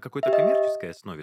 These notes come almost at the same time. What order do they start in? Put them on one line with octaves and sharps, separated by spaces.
E5 G4 D#5